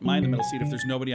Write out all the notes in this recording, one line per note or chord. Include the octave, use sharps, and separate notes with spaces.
F#3
C3
G#5
D3
A6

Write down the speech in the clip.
mind the middle seat if there's nobody